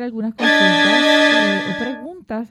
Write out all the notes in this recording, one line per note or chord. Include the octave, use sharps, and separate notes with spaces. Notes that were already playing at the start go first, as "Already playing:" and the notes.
D4 D#5 G#6 A6 B6